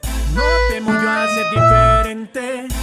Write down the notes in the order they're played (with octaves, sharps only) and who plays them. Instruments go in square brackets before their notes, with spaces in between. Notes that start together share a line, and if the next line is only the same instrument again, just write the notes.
[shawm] B4
[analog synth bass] A3 [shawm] D4
[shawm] D#5
[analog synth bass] A#2 [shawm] E5